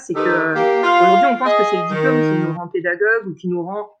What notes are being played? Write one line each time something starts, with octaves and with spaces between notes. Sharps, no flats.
D#3 D#4 G4 A4 B4
A#3 G4
F4 F5
G#4 D#5
D#3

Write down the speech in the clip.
c'est que aujourd'hui, on pense que c'est le diplôme qui nous rend pédagogue ou qui nous rend